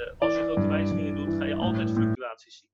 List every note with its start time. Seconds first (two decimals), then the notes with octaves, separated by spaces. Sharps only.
0.22 E3 D5
0.57 G2
0.92 G2
1.27 E3
1.62 A2
1.97 A2